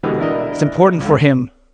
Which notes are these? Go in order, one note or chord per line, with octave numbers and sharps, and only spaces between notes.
B2 D3 E3 G3 G#3 B3
D4 E4 A#4 D#5
C#2 D3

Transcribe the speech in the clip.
it's important for him